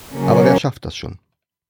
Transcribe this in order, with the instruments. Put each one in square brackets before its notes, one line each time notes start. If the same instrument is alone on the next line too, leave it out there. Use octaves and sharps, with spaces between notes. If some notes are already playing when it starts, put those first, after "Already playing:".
[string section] C#3 F#3 A#3 C#4 [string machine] F#4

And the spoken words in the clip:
Aber wer schafft das schon?